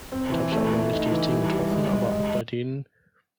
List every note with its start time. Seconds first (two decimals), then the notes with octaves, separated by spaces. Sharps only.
0.12 C4
0.32 E3
0.52 A3
0.72 A3
0.92 D#4
1.12 E3
1.32 G3
1.52 G3
1.71 G#3
1.91 G#3
2.12 G#3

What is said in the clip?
vielleicht habe ich auch noch nicht die richtigen getroffen, aber auch bei denen